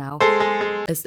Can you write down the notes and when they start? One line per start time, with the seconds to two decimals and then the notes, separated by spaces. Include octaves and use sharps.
0.20 G#3 A4 C5
0.40 G#3
0.61 G#3